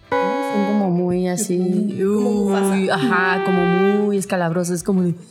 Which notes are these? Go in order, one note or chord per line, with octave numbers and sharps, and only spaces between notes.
C#4 B4
G3
G4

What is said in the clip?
¿no? Son como muy así, Como Mufasa. uy, ajá, como muy escalabroso, es como